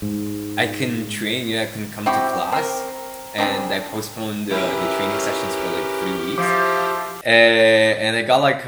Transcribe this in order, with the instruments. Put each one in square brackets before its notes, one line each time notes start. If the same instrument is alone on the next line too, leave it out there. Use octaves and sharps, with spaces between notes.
[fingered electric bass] G#2
[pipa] C4 E4 F#4 G4
C4 A#4
C#3 F3 C4 D4
[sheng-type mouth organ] C#4 A#4 B4 [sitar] E4 [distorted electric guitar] G4 G#4
[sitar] F3 [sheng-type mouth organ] C5 E5 F5 [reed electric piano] D6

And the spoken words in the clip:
I couldn't train. You know, I couldn't come to class, and I postponed the the training sessions for like three weeks, uh, and I got like.